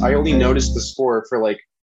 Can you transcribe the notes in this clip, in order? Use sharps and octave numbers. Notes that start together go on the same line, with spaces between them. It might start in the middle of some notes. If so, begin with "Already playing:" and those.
Already playing: C2 A#2 F3 G#3 C4
C2 A#2 F3 G#3 C4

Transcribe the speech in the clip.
I only noticed the score for like